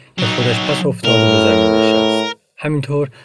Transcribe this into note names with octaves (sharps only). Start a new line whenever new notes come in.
F#3 D#4
A2 A#4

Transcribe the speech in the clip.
که خودش پس افتاد و به زمین نشست. همینطور